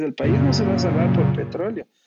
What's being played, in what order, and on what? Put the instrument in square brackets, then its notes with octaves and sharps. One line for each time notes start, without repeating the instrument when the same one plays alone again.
[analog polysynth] F#2 A#2 C#3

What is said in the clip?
El país no se va a salvar por petróleo,